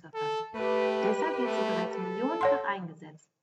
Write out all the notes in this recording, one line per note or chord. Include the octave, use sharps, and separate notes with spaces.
A4
A3 G4 B4
A3
A4
C#5 F#5 C6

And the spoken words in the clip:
verfassen. Deshalb wird sie bereits millionenfach eingesetzt.